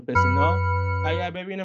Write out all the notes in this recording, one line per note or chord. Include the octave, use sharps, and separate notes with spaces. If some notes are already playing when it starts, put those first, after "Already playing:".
F#2 B4 B5 F6 C#7